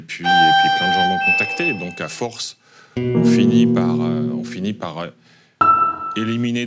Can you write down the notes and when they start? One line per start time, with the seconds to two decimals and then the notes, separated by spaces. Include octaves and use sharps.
0.25 G5
1.22 E7
2.97 B2
3.15 E3 A#3
5.61 E6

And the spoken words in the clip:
puis, et puis plein de gens m'ont contacté. Donc, à force, on finit par, euh, on finit par euh, éliminer